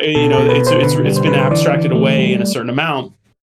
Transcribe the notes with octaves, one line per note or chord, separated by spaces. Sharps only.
B2 A4
A4
B2
B4
B2
C5
D3 B4
G3
C5
D3 B4
C5
E3 D5
E3
A3
G3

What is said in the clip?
You know, it's it's it's been abstracted away in a certain amount.